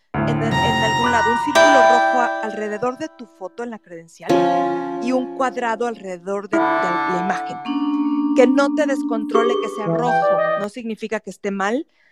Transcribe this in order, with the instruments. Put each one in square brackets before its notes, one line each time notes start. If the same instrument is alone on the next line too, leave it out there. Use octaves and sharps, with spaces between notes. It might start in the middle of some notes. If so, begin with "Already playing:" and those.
[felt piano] D2 A2
[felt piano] F1 [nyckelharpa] A#5
[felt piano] B5 D6 F#6
[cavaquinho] E4 D5 G5
[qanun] F3 C#4
[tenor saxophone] D3 [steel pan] E4
[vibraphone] A#3 C#4 D4
[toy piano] G4 G#4 C#6 [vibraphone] B4
[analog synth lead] E3
G5
D5
D#5